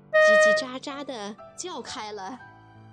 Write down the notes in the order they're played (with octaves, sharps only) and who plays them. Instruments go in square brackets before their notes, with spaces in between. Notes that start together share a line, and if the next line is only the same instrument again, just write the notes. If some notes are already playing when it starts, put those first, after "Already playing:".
[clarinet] D#5